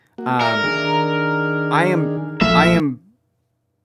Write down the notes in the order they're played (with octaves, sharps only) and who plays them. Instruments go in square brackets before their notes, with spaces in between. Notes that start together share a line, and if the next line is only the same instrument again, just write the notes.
[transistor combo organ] A#3 F#4
[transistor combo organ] A4 D5 E5 [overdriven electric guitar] A#4
[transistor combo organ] D#3 D4 G#4
[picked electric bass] A#1 F3 A3 [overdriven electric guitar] E5 [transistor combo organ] B5 F6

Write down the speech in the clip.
um, I am I am